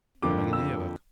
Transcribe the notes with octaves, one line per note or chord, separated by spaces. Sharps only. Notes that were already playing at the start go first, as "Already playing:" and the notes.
F2 D3 F3 A#3 D6
E6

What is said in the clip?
Ha megint én jövök?